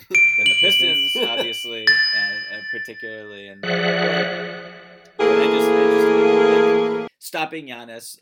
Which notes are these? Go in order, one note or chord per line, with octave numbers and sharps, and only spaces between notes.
D7
F#7
A6
F3 G#4 D5 E5 F#5 F#6
A2 E3 A#3 G#4